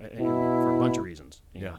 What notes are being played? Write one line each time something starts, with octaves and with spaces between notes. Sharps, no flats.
B2 E4